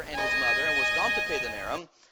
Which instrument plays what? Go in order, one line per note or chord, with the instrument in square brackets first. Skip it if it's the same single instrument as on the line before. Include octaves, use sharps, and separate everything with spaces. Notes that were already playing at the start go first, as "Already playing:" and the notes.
[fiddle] D#5 G#5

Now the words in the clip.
and his mother and was gone to Padan Aram,